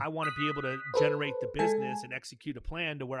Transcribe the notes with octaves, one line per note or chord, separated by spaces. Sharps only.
D#6 F#6 B6
A4 B4 C5
G#3 A4 G#5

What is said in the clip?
I want to be able to generate the business and execute a plan to where